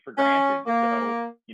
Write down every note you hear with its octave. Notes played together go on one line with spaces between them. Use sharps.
C#4
A#3